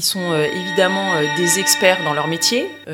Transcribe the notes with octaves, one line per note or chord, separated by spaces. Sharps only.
D4 A#6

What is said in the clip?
sont évidemment des experts dans leur métier,